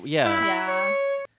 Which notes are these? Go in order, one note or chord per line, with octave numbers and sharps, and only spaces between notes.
E4
C#5